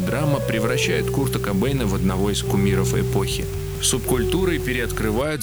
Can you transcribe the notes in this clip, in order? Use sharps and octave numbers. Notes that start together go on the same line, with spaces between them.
B1 B2 F#3 C#5
D5
C#5
B4
A4
B1 B2 F#3 G4
B1 B2 F#3
B1 B2 F#3 G4
G1 F#2 D3
G1 F#2 D3 F#4
G1 F#2 D3